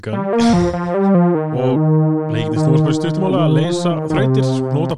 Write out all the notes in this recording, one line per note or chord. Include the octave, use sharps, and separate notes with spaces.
G3
A#3
F3
F3
G3
F3
D#3
C3
D#3
D#3
C3
D#3
F3
D#3
D#3
C3